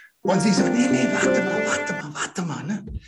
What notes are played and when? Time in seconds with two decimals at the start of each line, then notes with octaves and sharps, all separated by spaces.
0.25 G3 A#3
0.57 C4 D4 F4 A#4
0.91 C3
1.23 G3 C4 G4 C5
1.55 A3